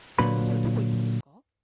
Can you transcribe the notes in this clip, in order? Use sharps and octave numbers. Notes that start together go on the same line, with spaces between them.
A#2 D3 F#3 B4 B5